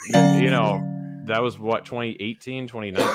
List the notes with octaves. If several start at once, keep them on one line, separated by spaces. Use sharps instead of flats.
D3 F#3 C#4 D5 F5 A6